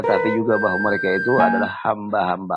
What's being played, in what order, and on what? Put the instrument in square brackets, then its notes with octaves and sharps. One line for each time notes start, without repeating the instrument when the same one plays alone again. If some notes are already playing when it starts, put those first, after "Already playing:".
[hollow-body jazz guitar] A#4 [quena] B4
[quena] G6
[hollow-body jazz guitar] A#3 G#5